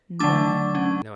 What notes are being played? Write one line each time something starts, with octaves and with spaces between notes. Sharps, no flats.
D3 F#3 A3 D4 D6
F#3 C#4